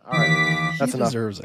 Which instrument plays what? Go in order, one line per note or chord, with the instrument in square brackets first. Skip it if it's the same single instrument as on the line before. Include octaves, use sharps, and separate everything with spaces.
[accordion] D#2 D6 [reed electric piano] D#3 E3 [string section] B6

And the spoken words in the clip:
All right, that's he enough deserves it.